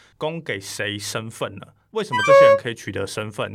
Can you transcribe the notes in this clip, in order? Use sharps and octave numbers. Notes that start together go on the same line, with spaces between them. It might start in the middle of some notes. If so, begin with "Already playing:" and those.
B5
G6
D6
C#5